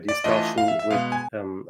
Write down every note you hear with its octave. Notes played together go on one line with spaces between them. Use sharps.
D5
E3 A3 D4 F4 D#5
F5
E5
E5
B2 G#3 B3 F5
G#5